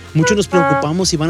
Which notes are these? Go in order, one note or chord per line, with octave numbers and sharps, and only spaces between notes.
B4
C#4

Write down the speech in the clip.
Muchos nos preocupamos si van